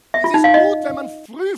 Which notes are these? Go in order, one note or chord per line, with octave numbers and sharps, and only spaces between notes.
E5
F4
D#4
F5
D#5